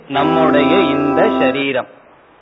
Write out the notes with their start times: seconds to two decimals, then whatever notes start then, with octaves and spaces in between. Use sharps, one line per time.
0.14 F2 E4 G4